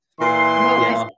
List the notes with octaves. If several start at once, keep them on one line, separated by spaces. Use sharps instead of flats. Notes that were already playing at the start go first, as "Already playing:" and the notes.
A#2 E3 C6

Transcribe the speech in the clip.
Well You i know?